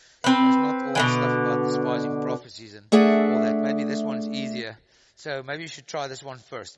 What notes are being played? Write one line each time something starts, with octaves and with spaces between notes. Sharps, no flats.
C4 B4
B2 D3 E3
A3 D4 G#4 E5 F#5